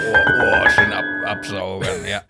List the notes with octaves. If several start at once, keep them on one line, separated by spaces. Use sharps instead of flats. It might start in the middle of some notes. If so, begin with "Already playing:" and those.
Already playing: G6
G6
F#6
F#6
G6
G#6
G#6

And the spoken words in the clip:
Oh, oh, schön ab, absaugen, ja.